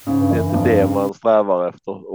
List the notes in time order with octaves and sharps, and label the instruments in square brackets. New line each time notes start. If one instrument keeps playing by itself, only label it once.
[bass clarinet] G#2 [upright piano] C#3
[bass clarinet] G2
[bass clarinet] F#2 [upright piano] E3
[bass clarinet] G2
[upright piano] F2
C#3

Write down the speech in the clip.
det, är inte det man strävar efter.